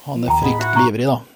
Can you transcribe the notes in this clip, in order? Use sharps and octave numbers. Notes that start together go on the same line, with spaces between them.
F3
D#2 G5 A#5
A2 G#3 B3 B5
E4 F#4
A#5 C#6